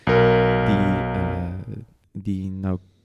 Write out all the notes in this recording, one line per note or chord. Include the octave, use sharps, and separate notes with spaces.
B1 A#4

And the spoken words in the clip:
die, uh, die nou,